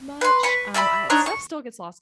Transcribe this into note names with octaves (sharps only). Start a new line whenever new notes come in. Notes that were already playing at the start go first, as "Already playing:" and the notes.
B4 C6
B4 C#6
D5 E5 A#5 B5
D4 D#4 C#5 F#6
C#6